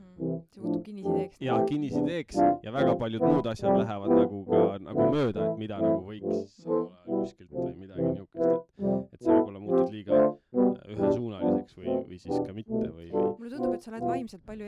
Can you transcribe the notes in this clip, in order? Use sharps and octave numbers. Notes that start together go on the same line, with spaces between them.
C2 C3 E3
A2 F3 A3 D4
F2 E3 A3 D4 G4
E3 A3 C4 G4
E2 C3 E3 B3 D4
E2 C3 G3 D4 F4
G2 E3 A3 C4 F4
F2 E3 B3 E4 B4
F2 C3 G3
F3 B3 E4 G4 B4
G2 F3 B3 E4 A4
D2 D3 F3 B3 E4
A2 E3 A3 E4
A2 E3 A3 C4 E4
G2 F3 A3
E3 B3 E4 A4 C5
B2 G3 B3 E4
D2 C3 F3
F2 C3 E3
C3 F3 B3 E4 B4
F2 C3 G3
B2 B3 E4 A4
F3 C4 G4
D3 A3 D4 F4 C5
B2 G3 B3
E2 B2 G3 D4
G2 F3 B3 D4
B2 A3 C4
E2 B2 B3 D4 G4
C2 B2 A3
B2 G3 D4 F4 A4
B2 B3 F4 C5
E2 B2 B3 F4